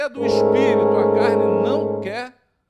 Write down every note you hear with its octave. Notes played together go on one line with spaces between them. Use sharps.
G#2 A3 C#4 A#4